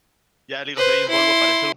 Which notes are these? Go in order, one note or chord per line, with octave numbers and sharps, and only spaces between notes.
B4 C5
E4 C6